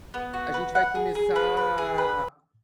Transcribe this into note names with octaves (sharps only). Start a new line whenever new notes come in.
B3
F#4
B4
F#5
G#4
G#4
B4
B4
G#4
B4